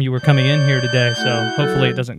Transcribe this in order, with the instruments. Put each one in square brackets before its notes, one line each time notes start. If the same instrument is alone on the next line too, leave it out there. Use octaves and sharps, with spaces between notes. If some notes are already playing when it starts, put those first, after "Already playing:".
[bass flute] C#5 [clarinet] D5 [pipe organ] C#6 [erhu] G6
[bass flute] A3 [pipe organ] E4 F#4 F#5
[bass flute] F#3 [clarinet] A4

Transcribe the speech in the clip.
you were coming in here today. So hopefully it doesn't